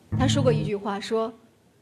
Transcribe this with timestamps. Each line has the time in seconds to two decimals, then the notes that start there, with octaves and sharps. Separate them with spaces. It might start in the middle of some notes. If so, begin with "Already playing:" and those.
0.12 A2 D#3
0.35 D#3
0.49 D#3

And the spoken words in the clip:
他说过一句话，说